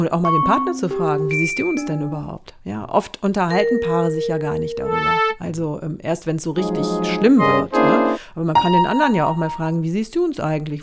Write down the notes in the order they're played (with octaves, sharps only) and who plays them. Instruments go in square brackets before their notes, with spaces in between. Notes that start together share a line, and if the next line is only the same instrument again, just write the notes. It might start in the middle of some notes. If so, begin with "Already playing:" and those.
[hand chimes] C#6
C4
G4
D7
D4
[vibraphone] A#4
[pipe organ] A4
[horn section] F3 F#3 G#3 D#4 G#4
G2 C#4 G#4 A#4 D#5 C6
A#3 C#4 D4 E4 G#4 C5
[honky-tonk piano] A#5